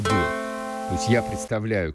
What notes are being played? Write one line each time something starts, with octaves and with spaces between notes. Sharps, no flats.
A3 C4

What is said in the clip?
был. То есть я представляю,